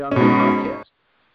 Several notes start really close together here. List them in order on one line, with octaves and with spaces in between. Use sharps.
C#4 B2 G#2